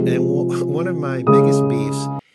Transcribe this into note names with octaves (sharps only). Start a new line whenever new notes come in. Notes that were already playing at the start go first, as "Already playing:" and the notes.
Already playing: C3 F3 G#3
C#3 G#3 D#6